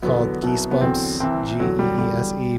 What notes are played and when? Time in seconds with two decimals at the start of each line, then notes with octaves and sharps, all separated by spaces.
0.02 E2 D3 F#3 B3
0.42 C2 B2 F#3
0.71 B3
0.81 E2 D3 F#3 C4
1.20 C2 C3 E3 C4
1.60 E2 D3 F#3
1.79 G3
1.98 E2 D3 F#3 G3